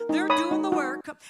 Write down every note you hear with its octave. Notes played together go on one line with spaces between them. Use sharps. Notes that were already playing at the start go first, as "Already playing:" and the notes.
Already playing: A#4
D#4
C#5 B5 D#6
D#4
F#4